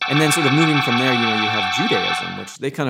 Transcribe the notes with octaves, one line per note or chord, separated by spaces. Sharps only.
F#5 G5 A5 C#6 D6 E6